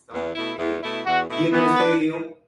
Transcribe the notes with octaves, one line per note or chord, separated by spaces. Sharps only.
E2
B2 A3 E4
E2
B2 A3 E4
E2 F#4
B2 A3 E4
E3 B3
D4 B4